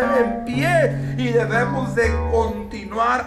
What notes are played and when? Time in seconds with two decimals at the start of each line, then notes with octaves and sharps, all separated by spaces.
0.02 A#3 D5 G5
0.53 C#3
1.54 G3
2.04 D#2 B4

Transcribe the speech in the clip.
en pie. Y debemos de continuar